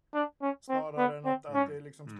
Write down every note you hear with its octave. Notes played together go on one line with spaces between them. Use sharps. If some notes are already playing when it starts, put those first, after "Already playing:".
D4
C#4
C4
B3
C4
C#4